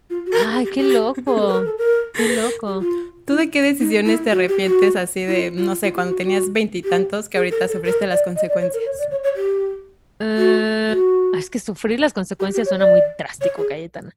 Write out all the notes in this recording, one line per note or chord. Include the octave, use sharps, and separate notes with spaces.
F4
F#4
G4
G#4
G4
G4
G#4
A4
B4
A#4
A4
A#4
B4
A#4
G4
F4
E4
D#4
E4
F#4
G4
F#4
E4
F4
F4
F4
G4
F#4
F#4
G4
G#4
A#4
A4
A#4
D5
D#5
D5
C#5
A#4
C#5
D5
C#5
C#5
G4
F#4
F#4
G4
G4
C#5
D5
C#5
G#4